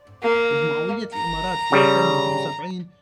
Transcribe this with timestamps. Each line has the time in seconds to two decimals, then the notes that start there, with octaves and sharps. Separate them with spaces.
0.22 A#3
1.14 A#5
1.72 C#3 G3